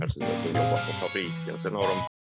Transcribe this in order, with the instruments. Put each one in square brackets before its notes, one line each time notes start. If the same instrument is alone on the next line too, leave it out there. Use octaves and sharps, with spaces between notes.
[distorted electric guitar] A2 C#3 [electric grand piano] A#3 D5 G5
[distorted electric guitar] A#2 C#3 [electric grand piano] C4 G#4 F5
[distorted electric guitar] G3 A5 [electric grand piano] F6
[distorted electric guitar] C#5
E3
[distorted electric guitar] C3 B4 [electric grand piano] D#5 G#5 B5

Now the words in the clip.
personer som jobbar på fabriken. Sen har de